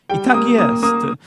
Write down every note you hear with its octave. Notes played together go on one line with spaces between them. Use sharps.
G3 G5
A#3 D#6
A#3 D#6
A#3 D#6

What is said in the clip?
I tak jest.